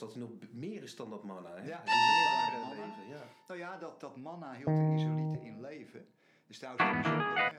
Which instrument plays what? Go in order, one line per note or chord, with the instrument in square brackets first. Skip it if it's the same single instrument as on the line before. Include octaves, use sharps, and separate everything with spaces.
[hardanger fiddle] A5 A#5
[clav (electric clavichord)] D#3
[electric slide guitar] G3 A#3 B3 D4 E4 F#4
E2 G#2 B3
D#3 E3 A#3 D4 E4
G#4
B4 D#5 F5 F#5